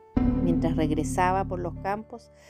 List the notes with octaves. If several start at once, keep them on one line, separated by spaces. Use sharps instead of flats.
D1 B3 C4